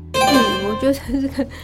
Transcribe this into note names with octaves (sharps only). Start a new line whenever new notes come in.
C5
G5
D5
C5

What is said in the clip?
嗯，我觉得这个